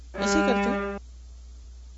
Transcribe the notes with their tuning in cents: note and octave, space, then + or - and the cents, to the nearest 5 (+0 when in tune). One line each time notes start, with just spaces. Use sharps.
G3 +35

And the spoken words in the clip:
ایسے ہی کرتے ہیں۔